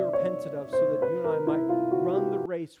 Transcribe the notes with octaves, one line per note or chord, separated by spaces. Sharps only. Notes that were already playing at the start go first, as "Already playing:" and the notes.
Already playing: D5 E5
C#5
C5
B4
A#4
E4
F4
F#4
G4